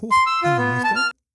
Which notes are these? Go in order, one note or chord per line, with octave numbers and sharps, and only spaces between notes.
C6
E6
F4
B3
A5
F6